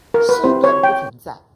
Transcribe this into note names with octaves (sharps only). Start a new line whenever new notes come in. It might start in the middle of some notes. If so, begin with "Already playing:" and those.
A#4
B4
C4 E4 G4 C5
C#5
G5